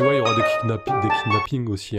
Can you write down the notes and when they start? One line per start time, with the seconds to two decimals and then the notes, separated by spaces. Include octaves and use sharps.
0.01 C#5
0.25 D#6
0.40 D#5
0.87 G4
1.10 A5
1.30 C#6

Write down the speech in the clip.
Ouais, il y aura des, kidnappings aussi.